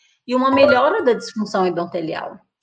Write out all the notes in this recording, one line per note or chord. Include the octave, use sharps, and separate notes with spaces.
B5
C#5
D5
F6